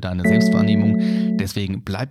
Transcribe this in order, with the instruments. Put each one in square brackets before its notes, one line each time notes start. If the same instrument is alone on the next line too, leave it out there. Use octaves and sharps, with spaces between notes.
[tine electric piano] F#3 A3 B6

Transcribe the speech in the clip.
deine Selbstwahrnehmung. Deswegen bleib